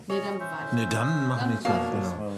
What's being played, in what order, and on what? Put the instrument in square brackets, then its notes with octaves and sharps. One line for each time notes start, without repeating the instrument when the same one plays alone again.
[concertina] C#4 D#5 [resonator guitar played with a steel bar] C#5
[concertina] C#4 C5 E5
[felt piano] B2 A#3 [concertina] D4 C#5 [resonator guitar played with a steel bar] F5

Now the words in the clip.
Nee, dann bewahre ich. Nee, dann mach Dann nicht so. ich Genau.